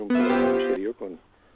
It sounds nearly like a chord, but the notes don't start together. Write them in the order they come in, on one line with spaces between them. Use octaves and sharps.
B3 E5 F4 C5 G4